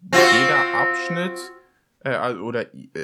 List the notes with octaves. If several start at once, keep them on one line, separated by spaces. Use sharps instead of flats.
C4 F4 F#4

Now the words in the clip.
jeder Abschnitt äh, oder äh,